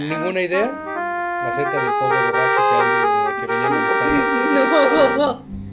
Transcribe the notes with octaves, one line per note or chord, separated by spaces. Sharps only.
D#4
C#4
D#4
G4
F4
G4
A#4
G#4
G4 A#4
G4 A#4
G#4 C5
G4 A#4
G#4
G4
G4 A#4
G#4
G4 A#4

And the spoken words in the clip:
¿Ninguna idea acerca del pobre borracho que alguien que venía molestando? No.